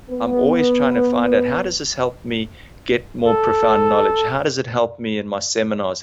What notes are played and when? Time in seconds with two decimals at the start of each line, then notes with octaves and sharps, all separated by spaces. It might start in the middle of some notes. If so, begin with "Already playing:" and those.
0.10 B3 B4
3.22 A4